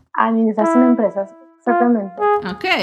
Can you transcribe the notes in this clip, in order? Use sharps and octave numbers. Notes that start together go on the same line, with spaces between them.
E4
F4
G#4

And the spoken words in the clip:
Administración de empresas, exactamente. Ok,